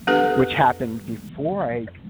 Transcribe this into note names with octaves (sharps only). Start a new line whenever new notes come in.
B3 D4 G4 A4 B4